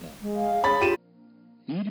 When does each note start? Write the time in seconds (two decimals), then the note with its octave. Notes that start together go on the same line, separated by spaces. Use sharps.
0.21 G#3
0.35 F5
0.63 G#4 C#5 B5 A6
0.81 F4 G4 D#7 E7